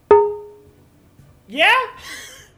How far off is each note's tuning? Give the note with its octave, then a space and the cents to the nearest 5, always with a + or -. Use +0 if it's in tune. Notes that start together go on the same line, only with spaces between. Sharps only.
G#4 +0 A#5 -25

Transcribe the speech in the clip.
yeah.